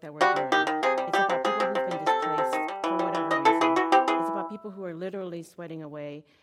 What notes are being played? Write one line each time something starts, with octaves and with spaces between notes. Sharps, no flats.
G3 F#4
C3
D#3 G4
D#3
C3 G#4
G3
G3 G4
C3
C3 G#4
C3
C3
G3
C3 A4
D#3
C3
D#3
G3
E3
G3
E3
E3 D#5
E3 A4
E3 G#4
E3 F#4
C4 G4
E3 G#4